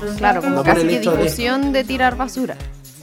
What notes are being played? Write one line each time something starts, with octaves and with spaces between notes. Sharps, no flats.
G#3
B3
C#4
E4
D#4
C#4
D#4
C#4
G#3